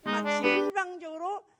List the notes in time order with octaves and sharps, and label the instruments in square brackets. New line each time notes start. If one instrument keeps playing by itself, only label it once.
[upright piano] G#3 [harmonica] D#4
[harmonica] D4
[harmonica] B3 [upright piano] D4 G4 B4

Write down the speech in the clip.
마치 일방적으로